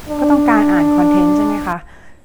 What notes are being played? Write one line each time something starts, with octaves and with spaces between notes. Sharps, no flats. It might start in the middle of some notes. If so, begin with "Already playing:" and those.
D4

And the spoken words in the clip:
ก็ต้องการอ่านคอนเทนต์ใช่ไหมคะ